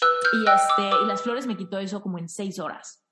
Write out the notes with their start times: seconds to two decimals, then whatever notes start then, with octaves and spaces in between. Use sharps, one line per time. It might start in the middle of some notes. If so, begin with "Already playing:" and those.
0.02 B4 E6 F#6
0.25 F6 G6
0.47 D#5 G5 E6 F#6
0.69 D6 E6
0.91 B4 D6 E6